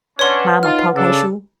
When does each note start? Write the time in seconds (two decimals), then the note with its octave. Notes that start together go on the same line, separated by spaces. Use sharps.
0.19 C#4 D4 B4 C#5 F#5 C6
0.63 D#4 F4 F6
0.96 C#3 D4 A4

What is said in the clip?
妈妈抛开书，